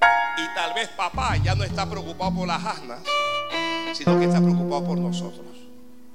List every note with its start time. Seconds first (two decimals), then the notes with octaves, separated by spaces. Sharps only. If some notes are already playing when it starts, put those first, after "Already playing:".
0.02 F5 G#5 A#5 F6 G#6 C#7
1.14 C#2 F#2
1.29 G1 C3
1.70 E2
2.22 D2 F3
3.05 D5
3.50 E4
4.07 F3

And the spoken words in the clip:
y tal vez papá ya no está preocupado por las asnas, sino que está preocupado por nosotros.